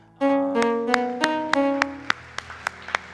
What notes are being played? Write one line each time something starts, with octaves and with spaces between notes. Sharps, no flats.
C#4
A#3
B3
D#4
C#4